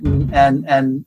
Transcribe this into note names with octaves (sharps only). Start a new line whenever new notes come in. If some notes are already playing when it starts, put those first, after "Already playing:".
F#2
C#3
G#3
G#2
E3